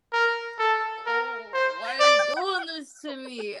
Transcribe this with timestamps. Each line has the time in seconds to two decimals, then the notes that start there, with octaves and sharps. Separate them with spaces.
0.13 A#4
0.59 A4
1.06 A#4
1.54 C5
2.00 D5